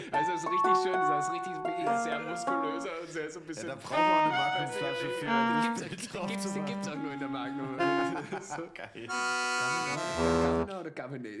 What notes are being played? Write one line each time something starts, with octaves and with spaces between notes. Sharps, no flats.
A5
C#6
F#4
F#5
F5
A#3
F5
C#4
D#4
F#5
B4
A#3
G3
C#4
C#4 F4
B3 F#4 F6
F3 E5
E2